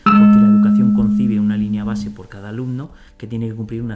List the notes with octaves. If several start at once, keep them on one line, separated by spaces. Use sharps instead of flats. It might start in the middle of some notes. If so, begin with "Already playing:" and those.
G#3 E6